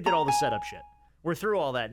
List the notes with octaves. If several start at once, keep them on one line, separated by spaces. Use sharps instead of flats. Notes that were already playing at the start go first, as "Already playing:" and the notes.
A#5
G#5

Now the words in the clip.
did all the setup shit. We're through all that.